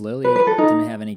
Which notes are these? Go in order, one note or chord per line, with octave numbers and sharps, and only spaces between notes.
B4
B4
A4
D#4